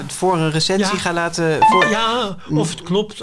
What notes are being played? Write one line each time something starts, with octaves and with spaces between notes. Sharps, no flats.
A5
C6
D5